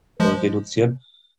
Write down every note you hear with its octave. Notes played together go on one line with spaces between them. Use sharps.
F3 G#3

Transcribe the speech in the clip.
äh, reduzieren,